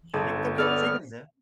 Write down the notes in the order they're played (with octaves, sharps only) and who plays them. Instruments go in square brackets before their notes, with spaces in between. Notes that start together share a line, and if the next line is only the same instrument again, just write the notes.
[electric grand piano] G1 [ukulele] A4
[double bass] B3 [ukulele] A4 D5 [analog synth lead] F6